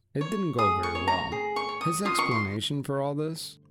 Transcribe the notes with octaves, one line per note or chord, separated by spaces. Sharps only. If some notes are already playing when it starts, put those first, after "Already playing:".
C#5
G#4 D#6
C#6
C#5
A#5
G#4
C#6
C#5
D#6
F4 D#6
C#6
C6